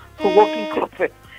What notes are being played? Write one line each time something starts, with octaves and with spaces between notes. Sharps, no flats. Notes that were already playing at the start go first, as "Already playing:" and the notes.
D#4